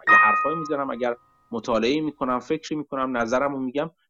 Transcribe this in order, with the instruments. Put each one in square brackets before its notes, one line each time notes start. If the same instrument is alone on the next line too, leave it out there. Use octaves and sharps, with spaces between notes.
[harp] C6 D#6 A#6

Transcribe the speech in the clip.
اگر حرفایی می‌زنم اگر مطالعه می‌کنم فکری می‌کنم نظرم رو میگم